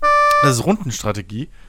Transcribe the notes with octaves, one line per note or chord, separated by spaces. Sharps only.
D5